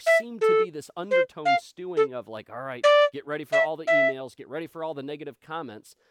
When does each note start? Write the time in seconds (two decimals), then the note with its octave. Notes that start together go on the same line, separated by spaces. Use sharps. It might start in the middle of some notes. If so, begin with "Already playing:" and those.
0.06 E5
0.41 A4
1.11 C5
1.45 F5
1.97 A4
2.84 D5
3.52 E5
3.87 E5